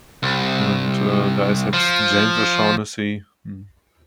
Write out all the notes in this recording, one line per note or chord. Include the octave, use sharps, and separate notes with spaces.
C2
F3